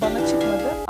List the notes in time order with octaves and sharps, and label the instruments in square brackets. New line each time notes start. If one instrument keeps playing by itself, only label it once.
[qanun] D4 F4 G4
E3
E5 F5 G#5
G#4